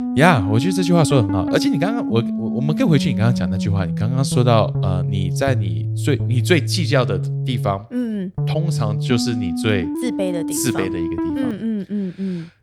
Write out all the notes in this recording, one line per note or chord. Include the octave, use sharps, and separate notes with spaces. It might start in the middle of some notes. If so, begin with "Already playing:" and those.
Already playing: B3
C#4
D4
D4
C#4
G#3
A3
F#3
E3
E3
D3
C#3
C#3
A2
A2
C#3
D3
B3
D4
E4
D4
E4
E4
D4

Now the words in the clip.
呀我觉得这句话说的很好，而且你刚刚我我我们可以回去你刚刚讲那句话，你刚刚说到呃，你在你最你最计较的地方，嗯，通常就是你最自卑的地方，自卑的一个地方。嗯嗯嗯嗯。